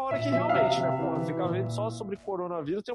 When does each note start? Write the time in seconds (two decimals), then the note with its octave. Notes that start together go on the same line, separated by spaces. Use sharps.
0.10 A#2 E5
0.32 F3 E5
0.49 F5
0.54 C3 E5
0.77 C3
0.99 E3
1.21 E3
1.43 A#2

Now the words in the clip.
hora que realmente, né, porra, ficar vendo só sobre coronavírus, tem